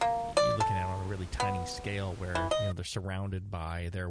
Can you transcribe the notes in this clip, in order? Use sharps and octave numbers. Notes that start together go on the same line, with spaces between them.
A#3
D5
A4
B3
E3
D#5